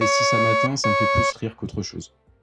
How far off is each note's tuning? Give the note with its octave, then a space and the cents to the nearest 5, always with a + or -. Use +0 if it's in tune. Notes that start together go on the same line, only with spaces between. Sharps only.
C#5 +15
C#5 +0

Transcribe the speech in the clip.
Et si ça m'atteint, ça me fait plus rire qu'autre chose.